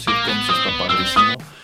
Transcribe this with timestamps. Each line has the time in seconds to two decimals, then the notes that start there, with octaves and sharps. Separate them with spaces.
0.07 A#3 D6
0.28 B3
0.49 C4 D#6
0.69 B3
0.89 C4 E6
1.16 B3 D#6